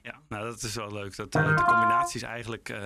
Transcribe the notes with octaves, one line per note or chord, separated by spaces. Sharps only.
D#3
D#3
F4
F4